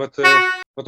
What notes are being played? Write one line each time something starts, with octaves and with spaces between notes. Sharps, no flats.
F#4